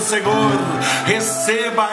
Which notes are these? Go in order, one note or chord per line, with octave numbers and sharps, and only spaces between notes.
C3
C#3
C#3
C3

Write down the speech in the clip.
Senhor, receba